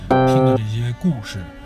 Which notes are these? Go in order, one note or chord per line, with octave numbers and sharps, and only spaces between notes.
C3 G5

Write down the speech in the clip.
听的这些故事，